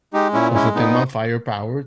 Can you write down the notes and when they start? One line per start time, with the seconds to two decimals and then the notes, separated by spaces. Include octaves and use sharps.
0.14 G#3 D#4 G4
0.34 A#2 C#4 E4
0.54 G#3 C#4 E4
0.75 A#2 B3 D#4